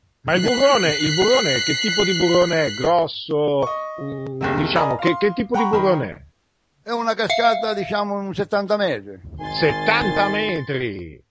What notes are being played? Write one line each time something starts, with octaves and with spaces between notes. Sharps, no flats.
F#6 B6 C7
D#5 C#6
F#1 D#2 C3
A#4 D5 D#5 G#5 A#5 B5
F5 C6
F#5 G5 A#5 B5 C#6
D#3 A#4 B5
E5 F5
G#1 D#3 G#5 C6 A6